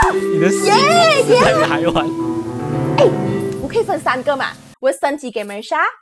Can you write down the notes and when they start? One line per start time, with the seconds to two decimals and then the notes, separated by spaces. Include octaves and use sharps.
0.01 F#4
0.10 E3 G3 G4
0.36 E3 G3
0.62 D3 F#3
0.88 C3 E3
1.10 B4
1.14 B2 D3 A4
1.29 B4
1.41 A2 C3 C5
1.55 E4
2.20 B2
2.33 A2
2.46 B2
2.59 B2 D3
2.73 C3 E3 E4
2.86 D3 F#3
2.99 F#3 A3 F#4
3.12 E3 G3
3.25 A2 C3 G4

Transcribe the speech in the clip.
你的心是在台湾。哎，我可以分三个嘛？我的身体给马来西亚，